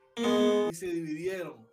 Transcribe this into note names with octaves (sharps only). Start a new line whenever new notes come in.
A#3
G#3 B3